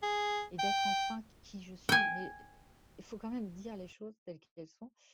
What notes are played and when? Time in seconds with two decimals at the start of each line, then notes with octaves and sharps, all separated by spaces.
0.03 G#4
0.59 G5
1.89 G5 G#5